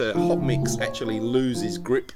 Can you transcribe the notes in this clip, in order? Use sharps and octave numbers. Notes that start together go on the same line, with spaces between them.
F3
F#1
A#2
C#5
C4
F3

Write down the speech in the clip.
uh, hot mix actually loses grip